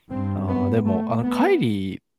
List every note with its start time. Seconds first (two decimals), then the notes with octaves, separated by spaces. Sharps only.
0.10 G2 C4
0.48 B3
0.86 A3
1.24 B3